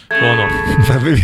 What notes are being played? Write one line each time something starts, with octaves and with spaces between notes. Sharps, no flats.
C#3 A3 G#6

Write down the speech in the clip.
ono. Pa